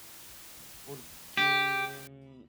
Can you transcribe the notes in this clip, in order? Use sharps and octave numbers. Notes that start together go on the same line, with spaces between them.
G4